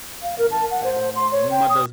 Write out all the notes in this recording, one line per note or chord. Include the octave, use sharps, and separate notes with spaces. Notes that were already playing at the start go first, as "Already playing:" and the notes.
F5
A#4
A5
F#5
C5
C6
C#5
G5
D#6